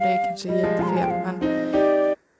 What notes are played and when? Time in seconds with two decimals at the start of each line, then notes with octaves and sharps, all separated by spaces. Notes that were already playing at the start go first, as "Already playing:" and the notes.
Already playing: G3 F5
0.48 G3 D#5
0.63 F3 G#3
0.79 F3 G#3 C6
0.89 A#5
0.96 G#5
1.03 G5
1.11 F5
1.41 C4 D#4 D#5
1.73 D#4 G4 D5